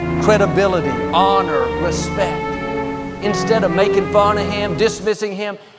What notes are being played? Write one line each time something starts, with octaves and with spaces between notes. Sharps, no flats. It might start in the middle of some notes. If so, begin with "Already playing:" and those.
Already playing: E2 C#3 E3 F4
F#4
F#2 D3 F#3 A4
A#4
D#2 D3 F3
A4
D2 C#3 F#3
F#2 C#3 E3 F#4
G4
F2 C3 E3 G#4